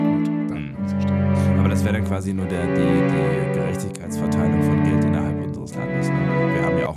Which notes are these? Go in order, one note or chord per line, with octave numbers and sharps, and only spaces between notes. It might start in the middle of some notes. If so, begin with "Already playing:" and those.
Already playing: E3 A3 D4
F#2 C#3 G3
C#3 F#3 C#4 G4 B4
F#2 D3 A3
C#3 F#3 B3 E4 B4